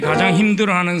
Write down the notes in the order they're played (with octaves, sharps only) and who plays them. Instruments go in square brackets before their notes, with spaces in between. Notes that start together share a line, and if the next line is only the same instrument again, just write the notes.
[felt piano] A#4
B4
G4
A#3